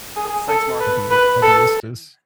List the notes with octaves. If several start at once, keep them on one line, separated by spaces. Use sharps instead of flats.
G#4
A4
B4
B4
A4